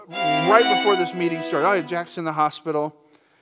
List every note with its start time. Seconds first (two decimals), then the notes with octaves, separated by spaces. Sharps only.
0.14 C4 E4 G4 F5
0.60 F#5
1.05 B3 E4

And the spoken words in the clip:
right before this meeting started, oh, Jack's in the hospital.